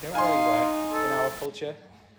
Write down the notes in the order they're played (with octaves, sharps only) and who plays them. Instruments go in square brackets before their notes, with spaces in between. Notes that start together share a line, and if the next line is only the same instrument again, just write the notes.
[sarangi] D#4 [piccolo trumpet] F5 [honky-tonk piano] G#5 C6
[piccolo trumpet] A4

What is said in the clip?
don't really work in our culture.